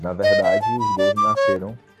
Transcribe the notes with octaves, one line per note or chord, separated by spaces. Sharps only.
D#5
E5
A5
B5
D5
D6
C#5